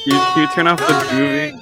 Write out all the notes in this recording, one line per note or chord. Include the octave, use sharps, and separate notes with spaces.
F#4
G#4
F#4
F#4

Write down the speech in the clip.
Can you, can you turn off the movie?